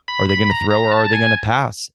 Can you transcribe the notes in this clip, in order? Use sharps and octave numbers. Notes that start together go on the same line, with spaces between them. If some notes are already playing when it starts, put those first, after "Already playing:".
B5
B5
A#5
A#5
A5
G#5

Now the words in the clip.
are they going to throw or are they going to pass?